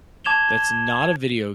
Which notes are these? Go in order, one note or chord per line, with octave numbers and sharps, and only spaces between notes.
A5 D6 G#6 E7 F7 G7